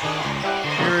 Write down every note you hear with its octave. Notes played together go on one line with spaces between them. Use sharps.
D#3 D4 G#4
C#2
G3 E4 G4 F#5
D3
C3 F3 F#3 A#3 C4 D4